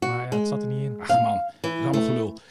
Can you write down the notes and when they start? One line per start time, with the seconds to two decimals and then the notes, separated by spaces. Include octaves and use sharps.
0.02 F#4
0.32 G#3
1.09 F5
1.64 E3
1.93 A3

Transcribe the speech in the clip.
Maar ja, het zat er niet in. Ach man, dat is allemaal gelul.